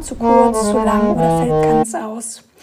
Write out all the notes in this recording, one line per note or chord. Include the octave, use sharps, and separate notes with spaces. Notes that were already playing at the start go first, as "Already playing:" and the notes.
A#3
A3
G#3
A3
G#3
E3
D#3